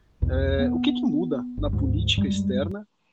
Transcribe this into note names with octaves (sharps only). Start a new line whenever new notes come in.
B1 E2 B2
B3
G1
D2 G#2
F#2 G3 G#3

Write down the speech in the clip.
É, o que, que, muda na política externa